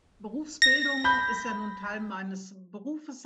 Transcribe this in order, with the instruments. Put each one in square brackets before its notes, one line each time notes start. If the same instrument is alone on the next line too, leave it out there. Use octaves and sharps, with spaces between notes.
[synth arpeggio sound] A#6
[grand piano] B5 G6